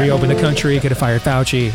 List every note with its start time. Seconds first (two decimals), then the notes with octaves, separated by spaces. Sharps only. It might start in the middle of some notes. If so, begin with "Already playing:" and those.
0.12 F3
0.29 A3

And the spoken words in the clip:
reopen the country, could have fired Fauci.